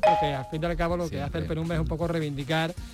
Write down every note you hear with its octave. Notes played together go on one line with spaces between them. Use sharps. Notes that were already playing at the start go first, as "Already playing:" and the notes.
D#5 G#5